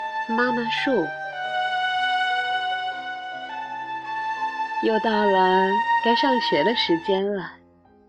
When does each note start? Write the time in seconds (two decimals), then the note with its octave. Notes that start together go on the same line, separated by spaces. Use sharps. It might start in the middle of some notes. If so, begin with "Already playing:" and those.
Already playing: A5
0.77 G5
1.32 F#5
2.95 F#5
3.49 A5
4.04 A5
5.13 A#5
6.76 A5